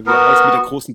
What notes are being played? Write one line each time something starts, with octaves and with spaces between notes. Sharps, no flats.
B3 F#4 A#4